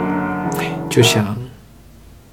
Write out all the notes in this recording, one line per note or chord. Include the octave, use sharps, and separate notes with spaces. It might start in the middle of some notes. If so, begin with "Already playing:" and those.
Already playing: F#1 F#2 D3 F#3 A#3
E1 E2 C#3 E3
B2 A#3 E4 A#4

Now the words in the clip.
就像